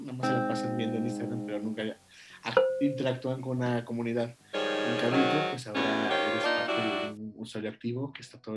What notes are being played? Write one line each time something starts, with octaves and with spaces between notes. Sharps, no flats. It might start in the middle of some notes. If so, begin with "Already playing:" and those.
G#2 C4
C5
G#2 D#3 F3 G3 C#5
G#2 D#3 F#3
E2 G2 B2 C#4
D#3 C4 F4 G4 C#5
A#3 D4 D#4 F4
F#3 G3 D4 E4 F#4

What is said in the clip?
Nada más se la pasan viendo en Instagram, pero nunca interactúan con la comunidad. Y en cambio tú, pues ahora eres parte de un usuario activo que está todo